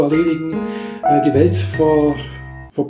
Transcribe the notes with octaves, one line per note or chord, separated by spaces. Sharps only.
D#6 F6 C7
G#3 A#3
E4 E5 F#5
G2
C2 A#6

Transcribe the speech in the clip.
erledigen, äh, die Welt vor, vor